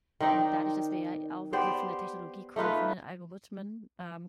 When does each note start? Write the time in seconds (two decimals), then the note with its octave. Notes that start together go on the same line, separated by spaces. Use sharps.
0.21 D#3 C4 D#4 D5
1.53 B3 G4 C5 D5
2.56 A3 D#4 F4 B4